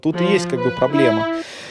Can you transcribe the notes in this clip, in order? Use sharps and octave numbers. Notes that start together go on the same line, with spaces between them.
F3
B4
E4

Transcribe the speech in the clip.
Тут и есть как бы проблема.